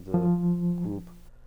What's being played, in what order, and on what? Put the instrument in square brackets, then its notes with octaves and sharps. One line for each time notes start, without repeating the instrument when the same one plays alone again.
[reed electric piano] F3